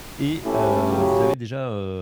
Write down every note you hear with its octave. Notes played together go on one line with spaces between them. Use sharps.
A3 C#4 E4 G4
C#3 F#3 G4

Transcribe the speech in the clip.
Et euh, vous avez déjà